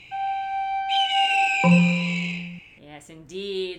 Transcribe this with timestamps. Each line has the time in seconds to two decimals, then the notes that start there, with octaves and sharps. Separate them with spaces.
0.12 G5
1.64 F3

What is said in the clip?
Yes, indeed.